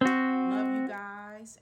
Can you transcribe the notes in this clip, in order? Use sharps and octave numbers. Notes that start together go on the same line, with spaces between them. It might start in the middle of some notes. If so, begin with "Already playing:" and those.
C4 F#4